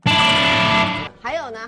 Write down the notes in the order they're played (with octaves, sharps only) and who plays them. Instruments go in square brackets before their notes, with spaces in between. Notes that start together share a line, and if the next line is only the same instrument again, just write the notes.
[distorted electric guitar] D4 E4